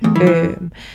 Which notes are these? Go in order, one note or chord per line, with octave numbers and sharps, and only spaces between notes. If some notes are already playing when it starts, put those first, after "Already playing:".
E2
E3
E3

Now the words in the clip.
Mm. Øhm,